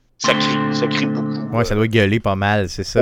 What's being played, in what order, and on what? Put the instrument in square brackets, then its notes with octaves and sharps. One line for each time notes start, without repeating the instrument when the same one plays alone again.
[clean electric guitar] A#2 D3 A3 C4 C6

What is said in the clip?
ça crie, ça crie beaucoup. Ouais, euh. ça doit gueuler pas mal, c'est ça.